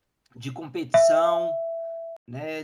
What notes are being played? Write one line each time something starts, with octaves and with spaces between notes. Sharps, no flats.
E5